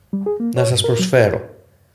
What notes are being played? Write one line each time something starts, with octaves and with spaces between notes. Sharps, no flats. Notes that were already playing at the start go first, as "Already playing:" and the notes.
G3
G#4
A#3
C#5
G2
A#4
F#3